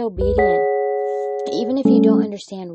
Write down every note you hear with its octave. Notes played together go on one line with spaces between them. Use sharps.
A#1 E2 B4
G#4 C#5 F#5 B6
G3 A3 C#4 A4